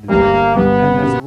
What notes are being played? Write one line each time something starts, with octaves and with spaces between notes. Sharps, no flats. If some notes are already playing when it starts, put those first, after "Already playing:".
G1 G2 G3 A#3
G1 G2 G3 B3
B2 A#3 C#4 G4